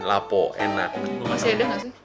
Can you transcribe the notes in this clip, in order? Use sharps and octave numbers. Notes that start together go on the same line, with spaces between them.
A4
D#4 A4 D5 E5 G5 A5
G#5
G3 G#3 B3 C#4
D2 G2 B2 D#4 D5
C#4 D4 B4 F5 B5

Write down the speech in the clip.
Lapo enak. Masih tahu. ada nggak sih?